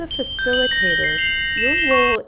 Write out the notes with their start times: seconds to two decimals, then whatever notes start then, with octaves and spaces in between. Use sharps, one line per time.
0.11 G7
0.39 G6
0.53 F#7
0.71 A#6
0.90 G7
1.04 C7
1.18 F7
1.57 E7
1.78 G7
1.91 C#6